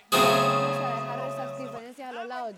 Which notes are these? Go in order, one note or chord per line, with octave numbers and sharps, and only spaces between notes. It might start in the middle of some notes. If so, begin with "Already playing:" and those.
C#3 F#3 A3 B3 C4 G#4